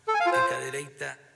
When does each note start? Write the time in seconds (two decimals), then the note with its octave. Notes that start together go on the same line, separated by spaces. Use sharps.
0.08 A4
0.14 G#5
0.20 F5
0.26 F4
0.32 C5